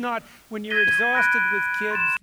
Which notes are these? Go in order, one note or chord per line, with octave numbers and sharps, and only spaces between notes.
G#6 A#6 B6 D#7 G7
B5 F#6 A#6 D7
C6 A6 E7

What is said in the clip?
not when you're exhausted with kids